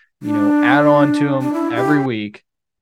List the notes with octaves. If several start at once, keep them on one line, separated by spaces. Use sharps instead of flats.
D4
D4
E4
G4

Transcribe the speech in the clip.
you know, add on to him every week,